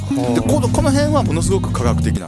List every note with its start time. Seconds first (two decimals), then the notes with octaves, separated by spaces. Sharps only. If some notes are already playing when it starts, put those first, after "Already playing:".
Already playing: G1 G2
0.11 C#4
0.28 B3
0.45 A#1 G#2 B3
1.84 E1 E2 C#3 A#3